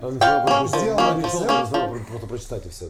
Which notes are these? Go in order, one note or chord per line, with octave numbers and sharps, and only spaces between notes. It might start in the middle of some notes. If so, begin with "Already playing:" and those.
F3 F5 G5
A#3 C#4
F3
A#3 C#4
F3
A#3 C#4
F3